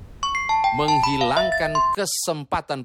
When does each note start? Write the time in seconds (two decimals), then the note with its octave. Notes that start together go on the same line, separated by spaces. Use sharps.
0.23 C#6
0.35 C7
0.49 A5
0.64 G5
0.88 A5
1.03 B5
1.21 F5
1.37 E5
1.52 A6
1.75 C6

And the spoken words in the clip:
menghilangkan kesempatan